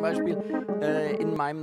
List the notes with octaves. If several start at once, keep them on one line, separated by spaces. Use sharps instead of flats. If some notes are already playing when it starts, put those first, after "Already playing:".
Already playing: G#3
C4 D#4
G3 A3
C4 D#4
G3 G#3
C4 D#4
G3 A3
G#3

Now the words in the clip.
Beispiel äh, in meinem